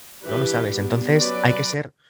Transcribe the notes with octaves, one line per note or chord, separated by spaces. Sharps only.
E3 G3 D4 G4 B4
G3 B3 D4
F#3 C#4 B4 D5